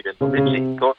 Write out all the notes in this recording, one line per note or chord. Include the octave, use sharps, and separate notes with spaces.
C#3
C3
C#3
C3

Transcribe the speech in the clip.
del Novecento,